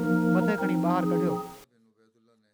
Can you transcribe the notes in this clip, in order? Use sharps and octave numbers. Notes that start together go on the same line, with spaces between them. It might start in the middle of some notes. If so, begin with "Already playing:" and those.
Already playing: F3 A#3 D#4 A#4
F3 C4 D#4
G#4